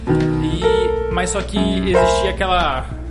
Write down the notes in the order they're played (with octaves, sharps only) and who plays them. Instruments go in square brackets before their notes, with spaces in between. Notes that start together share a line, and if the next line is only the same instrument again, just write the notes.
[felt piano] B2 D#3
A4 A#4
F#2
A#4 C5 E5 G#5 B5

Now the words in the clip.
E mas só que existia aquela